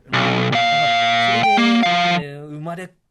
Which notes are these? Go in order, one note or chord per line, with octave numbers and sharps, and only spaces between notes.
B1
A#2 F5
G5
A#3
F3 F5